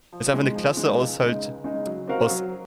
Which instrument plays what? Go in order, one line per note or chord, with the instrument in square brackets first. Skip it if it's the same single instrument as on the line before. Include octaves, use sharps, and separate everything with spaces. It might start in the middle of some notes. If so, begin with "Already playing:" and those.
[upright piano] F3
G#3 D#4
F3
G#3 D#4
C#2
C#3 G#3 D#4
C#2
C#3 G#3 D#4
F#3
C4 F#4 A#4 F5
F#3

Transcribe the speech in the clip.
es ist einfach eine Klasse aus halt, aus